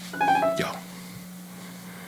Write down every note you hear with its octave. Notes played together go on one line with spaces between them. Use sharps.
F#6
G#5
G5
G#5
E5